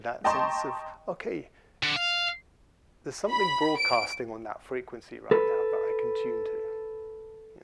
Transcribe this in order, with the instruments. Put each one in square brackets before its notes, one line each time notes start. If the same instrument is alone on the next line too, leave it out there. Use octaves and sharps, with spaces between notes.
[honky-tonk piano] D#5 G5 A5 A#5 C6 C#6
[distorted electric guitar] D3
F5
[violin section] B5
D7
[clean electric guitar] A4 B4